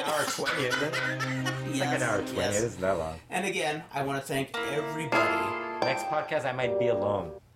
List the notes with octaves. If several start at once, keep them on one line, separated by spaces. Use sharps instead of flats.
C3 C4 D#4
A#3 E4
A#3 E4 F4 G#4 A4
G5
G3 A#3 F#4 G4 D5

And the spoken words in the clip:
an hour twenty. Isn't it? yes, Like an hour twenty. yes. It isn't that long. And again, I want to thank everybody. Next podcast, I might be alone.